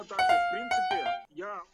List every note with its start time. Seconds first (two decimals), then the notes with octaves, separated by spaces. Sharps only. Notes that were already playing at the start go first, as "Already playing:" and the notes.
0.19 F#5
0.29 F5
0.71 F#5
0.91 G5
1.06 F5